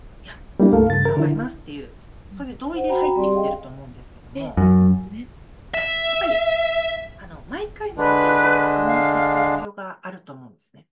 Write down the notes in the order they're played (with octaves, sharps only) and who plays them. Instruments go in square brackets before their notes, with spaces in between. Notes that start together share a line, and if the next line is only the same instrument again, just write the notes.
[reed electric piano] G3 A#3 D4 E4
C#2 G2 A3 A4 A#4 F5
G2 C#3 A6
A#4
D3 E4
[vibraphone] C5 F#5
F#4 G5 A#5 B5
G3 C4 G4 D5 C6
G#4 D#5 F5 G5
[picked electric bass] F#2
[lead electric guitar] E5
[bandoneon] D3 G#3 D4 [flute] B4
[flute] F5